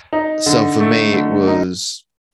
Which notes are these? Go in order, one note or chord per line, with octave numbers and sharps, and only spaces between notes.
D#4
D3
A3
D3
D#4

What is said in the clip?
So for me, it was